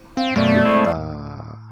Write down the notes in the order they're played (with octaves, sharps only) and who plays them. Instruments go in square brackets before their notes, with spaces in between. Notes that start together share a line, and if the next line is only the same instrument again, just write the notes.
[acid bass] C4 [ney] F5
[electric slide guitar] F#2 B2 [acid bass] A3 [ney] D5
[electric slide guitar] G#3 C4 E4